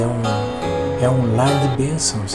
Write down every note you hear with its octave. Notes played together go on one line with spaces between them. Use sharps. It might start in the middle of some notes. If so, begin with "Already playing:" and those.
B3 C#4
E3
C#4 E4 G4 D5